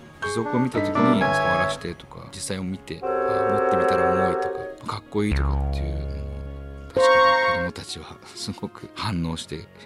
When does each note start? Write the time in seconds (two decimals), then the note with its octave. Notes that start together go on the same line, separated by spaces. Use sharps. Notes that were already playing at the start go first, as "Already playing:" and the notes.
0.22 G#4 C#6 G6
0.45 D4
0.73 G2 D#4 A4 B6
0.95 C3 G3 A#3 D4 E5
1.21 G1 C#5 E5 G#5
3.03 C4 F#4 G4 A4 A#4 C#5
5.31 C#2
6.97 C5 F5 A#5 C#6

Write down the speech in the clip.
義足を見た時に触らせてとか実際を見てあ持ってみたら重いとかかっこいいとかっていうのも確かに子供たちはすごく反応して